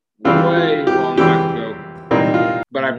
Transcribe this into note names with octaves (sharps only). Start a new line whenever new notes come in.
C#3 E3 G3 C4 F4
F4
G4
C#3 E3 G3 C4 G4
A#2 G3 C4 D#4
F4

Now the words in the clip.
way long back ago, but I Mhm.